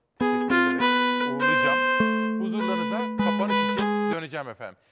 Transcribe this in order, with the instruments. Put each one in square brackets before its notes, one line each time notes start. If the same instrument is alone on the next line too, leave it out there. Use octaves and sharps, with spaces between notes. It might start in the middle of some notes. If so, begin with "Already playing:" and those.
[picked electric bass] B3 [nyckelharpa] G#4
[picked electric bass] C4 [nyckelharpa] F4
[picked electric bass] B3 [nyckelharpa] B4
[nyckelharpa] C5
[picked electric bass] A3
[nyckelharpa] B4
[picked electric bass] G#3 [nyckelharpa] B4
[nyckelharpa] B4
[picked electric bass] G#3 [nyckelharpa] G#4